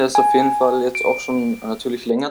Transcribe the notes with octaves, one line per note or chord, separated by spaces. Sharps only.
G#5
D7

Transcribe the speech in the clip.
er ist auf jeden Fall jetzt auch schon natürlich länger